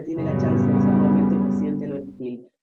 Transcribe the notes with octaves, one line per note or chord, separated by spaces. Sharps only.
F#2 A2 C#3 F#3 G3 B3